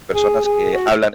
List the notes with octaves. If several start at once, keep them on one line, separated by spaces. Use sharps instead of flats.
G#4
G#4
F#4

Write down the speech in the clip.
personas que hablan